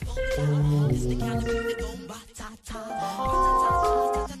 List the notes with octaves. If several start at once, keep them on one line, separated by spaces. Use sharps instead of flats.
C5
D3
B2
A#3
A#4
A3
G5
D5
C4
F#4
A#4
F5
G#4
C4
G#5